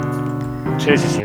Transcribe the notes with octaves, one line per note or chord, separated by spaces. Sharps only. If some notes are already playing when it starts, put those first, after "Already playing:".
Already playing: B2 D3
C3 D#3
D3 F3